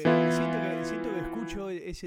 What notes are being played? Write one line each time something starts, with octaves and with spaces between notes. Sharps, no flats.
E3 B3 E4 F4